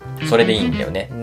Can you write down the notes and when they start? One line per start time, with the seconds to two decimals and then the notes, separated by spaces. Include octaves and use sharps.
0.22 D#3
0.41 F#3
0.60 B3
0.74 G#3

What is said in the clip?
それでいいんだよね。